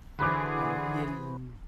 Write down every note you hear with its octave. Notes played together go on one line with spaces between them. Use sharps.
D3 E3 F#4 G#4 B4 C5 B5 D6